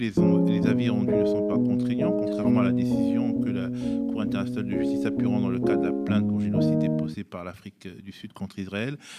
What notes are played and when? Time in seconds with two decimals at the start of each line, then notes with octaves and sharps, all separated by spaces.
0.17 F3 G#3 C#4
0.62 B2
1.08 G#3 D#4
1.53 B2
1.99 G#3 D#4
2.44 B2
2.90 A#3 C#4
3.35 B2
3.81 A#3 C#4
4.26 B2
4.72 G#3 C#4 F4
5.17 B2
5.62 G#3 C#4 F4
6.08 G#2
6.54 D#3 A#3 D#4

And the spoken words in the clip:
Les, avis rendus ne sont pas contraignants, contrairement à la décision que la Cour internationale de justice a pu rendre dans le cadre de la plainte pour génocide déposée par l'Afrique du Sud contre Israël.